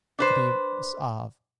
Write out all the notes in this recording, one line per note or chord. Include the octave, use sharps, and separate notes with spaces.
D4 B4 C5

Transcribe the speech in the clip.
It could be uh,